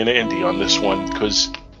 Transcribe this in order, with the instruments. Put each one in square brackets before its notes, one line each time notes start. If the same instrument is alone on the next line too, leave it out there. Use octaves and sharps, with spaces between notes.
[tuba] E3 [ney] C#4 [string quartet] E4 B5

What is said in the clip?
and Andy on this one because,